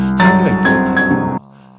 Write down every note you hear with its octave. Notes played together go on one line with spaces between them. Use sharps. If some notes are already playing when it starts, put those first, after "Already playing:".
Already playing: C2
F#3 A6
C4 G#6
G#6
C3